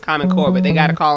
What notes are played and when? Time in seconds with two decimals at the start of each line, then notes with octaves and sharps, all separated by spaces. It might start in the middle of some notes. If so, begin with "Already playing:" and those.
0.23 F#3
0.47 F#3
0.70 E3